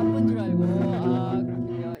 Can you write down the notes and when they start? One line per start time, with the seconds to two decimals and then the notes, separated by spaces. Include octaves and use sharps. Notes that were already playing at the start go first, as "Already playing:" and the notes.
Already playing: A2 E4
0.19 A2
0.47 F3
0.74 B2
1.02 B2
1.30 B2
1.57 A#2